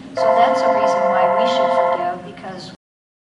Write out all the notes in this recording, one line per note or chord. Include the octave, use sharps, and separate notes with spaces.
C5 E5 F5 A5 B5 C6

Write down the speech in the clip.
So that's a reason why we should forgive because